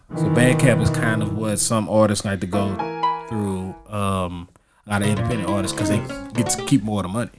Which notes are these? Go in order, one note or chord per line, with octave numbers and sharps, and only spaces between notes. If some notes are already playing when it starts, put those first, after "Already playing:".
B2 D#3 E3
E3 A3 A#3
E3 A#4 G#5
B5
C#3
A#2
E3
E4
D2
D#4
C3
C#4
D2
F#4
G4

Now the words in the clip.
So Bandcamp is kind of what some artists like to go through. Um, a lot of independent artists because they get to keep more of the money.